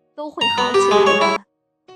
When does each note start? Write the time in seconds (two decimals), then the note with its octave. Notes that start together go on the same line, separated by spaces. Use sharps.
0.41 A#5
0.58 B3
0.74 G4
0.91 G#3
1.07 C#5
1.21 E4